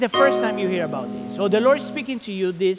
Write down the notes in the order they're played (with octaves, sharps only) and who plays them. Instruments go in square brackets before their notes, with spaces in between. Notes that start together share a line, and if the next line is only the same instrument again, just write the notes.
[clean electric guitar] G#2 B2 C6 [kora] F#4 D#5